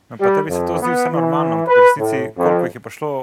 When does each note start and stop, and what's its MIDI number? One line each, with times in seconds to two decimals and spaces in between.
0.20 0.39 55
0.48 0.81 41
0.82 1.06 59
1.12 1.62 52
1.67 1.88 71
1.98 2.24 45
2.37 2.62 41